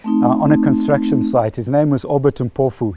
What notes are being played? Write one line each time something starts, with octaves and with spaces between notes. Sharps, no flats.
A3 C4 D#4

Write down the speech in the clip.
uh, on a construction site. His name was Obert Mpofu.